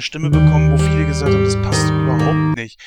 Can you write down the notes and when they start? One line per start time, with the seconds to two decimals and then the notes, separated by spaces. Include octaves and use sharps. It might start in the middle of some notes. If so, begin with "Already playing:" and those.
0.23 D3
0.32 D#2 D#3 G3
0.79 G3
1.26 G#2 G3
1.72 D#3
2.19 A#3